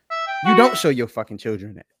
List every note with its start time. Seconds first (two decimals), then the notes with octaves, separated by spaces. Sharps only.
0.10 E5
0.28 G5
0.46 F#4
0.63 E5